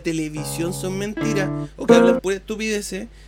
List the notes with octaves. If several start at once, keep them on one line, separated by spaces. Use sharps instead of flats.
C#2
D3 E4
F3 A#3 C4